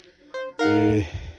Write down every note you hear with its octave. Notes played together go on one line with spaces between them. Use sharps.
C5
D#4 A#4 F5 F#5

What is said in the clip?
eh,